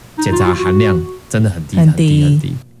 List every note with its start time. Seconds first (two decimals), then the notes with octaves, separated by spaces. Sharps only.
0.18 D#4
0.32 F4
0.39 F#4
0.45 F4
0.59 F#4